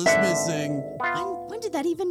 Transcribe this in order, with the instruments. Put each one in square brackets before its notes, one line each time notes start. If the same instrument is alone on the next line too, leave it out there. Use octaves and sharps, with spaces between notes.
[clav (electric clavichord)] G#1 D3 F#5 [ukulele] E5
[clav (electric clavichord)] B3 F4